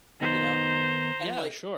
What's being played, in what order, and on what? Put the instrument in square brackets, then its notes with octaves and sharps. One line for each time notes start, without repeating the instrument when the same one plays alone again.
[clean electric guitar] D#3 B3 D#4 [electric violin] C5 A#5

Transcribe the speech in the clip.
you know and Yeah, like, sure.